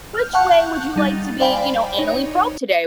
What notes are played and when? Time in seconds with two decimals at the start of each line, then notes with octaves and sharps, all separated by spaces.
0.14 F6 G6
0.33 F5 F#5 A5 C#6 F#6 G6
0.96 G3 D#4 A6
1.40 C5 D5 F5 G5 G#5 B5
1.97 D#4 C#5 D5